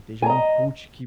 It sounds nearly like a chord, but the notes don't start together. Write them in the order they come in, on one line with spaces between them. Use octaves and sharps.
G#5 A#5 D#5